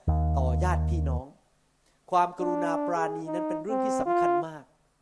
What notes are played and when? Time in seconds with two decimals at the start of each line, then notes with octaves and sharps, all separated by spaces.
0.08 D#2
2.40 D4
2.96 G#4
3.26 D#4
3.70 C4
4.06 F4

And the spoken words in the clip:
ต่อญาติพี่น้องความกรุณาปราณีนั้นเป็นเรื่องที่สำคัญมาก